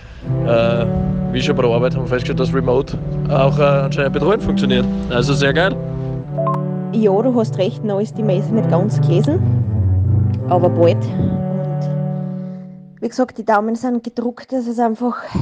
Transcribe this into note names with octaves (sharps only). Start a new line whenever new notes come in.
C3 E3
D3 F#3
D3 F#3
C3 E3
D3 F#3
D3 F#3
E3 G3
D3 F#3
C3 E3
D3 F#3
D3 F#3
B2 D3
D3 F#3
C3 E3
B2 D3
G2 B2
F#2 A2
G2 B2
A2 C3
D3 F#3